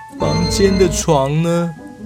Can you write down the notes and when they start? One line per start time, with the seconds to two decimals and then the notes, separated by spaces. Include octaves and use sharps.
0.20 A1 G2 A3 A#4 D5 A5 C7
0.64 G#3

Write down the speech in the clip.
房间的床呢？